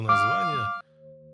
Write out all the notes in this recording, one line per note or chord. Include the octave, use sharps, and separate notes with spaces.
F5 D6